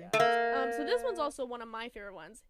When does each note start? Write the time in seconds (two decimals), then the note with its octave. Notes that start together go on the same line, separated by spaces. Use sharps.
0.13 A3
0.20 A#3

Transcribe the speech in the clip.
Yes. Um, so this one's also one of my favorite ones.